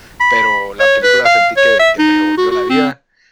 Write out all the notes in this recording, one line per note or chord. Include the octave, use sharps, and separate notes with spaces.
B5
C#5
B4
F5
C#5
E5
D#4
F#4
F#4
C4